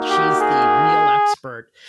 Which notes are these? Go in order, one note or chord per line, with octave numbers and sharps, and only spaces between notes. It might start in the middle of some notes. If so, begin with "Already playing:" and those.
Already playing: A#3 D#4 F#4
G4
G#4